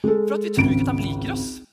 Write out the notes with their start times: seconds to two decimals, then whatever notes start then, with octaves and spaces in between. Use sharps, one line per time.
0.04 G#3 A4
0.57 G#1 C#2 D7